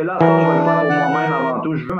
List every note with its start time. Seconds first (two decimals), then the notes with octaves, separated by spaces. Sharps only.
0.20 E3 A#4
0.43 D4
0.66 D5
0.90 F#5
1.12 A#4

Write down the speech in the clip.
là, à ce temps, je vais le faire pour moi-même avant tout. Je veux